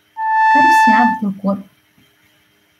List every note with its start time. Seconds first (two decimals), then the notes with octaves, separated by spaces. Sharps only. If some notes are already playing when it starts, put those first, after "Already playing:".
0.19 A5